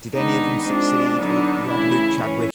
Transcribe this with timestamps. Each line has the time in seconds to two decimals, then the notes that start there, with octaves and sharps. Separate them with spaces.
0.14 D#3 G#3 B3 D4 D#4
0.66 F3 G#3 C4 D4
1.17 D3 F#3 B3 D4 D#4
1.68 C#3 E3 A3 E4
2.20 E3 C#4